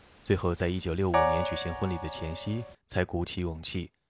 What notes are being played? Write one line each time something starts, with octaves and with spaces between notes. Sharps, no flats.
C#5 D5 F#5 G#5 A#5 D6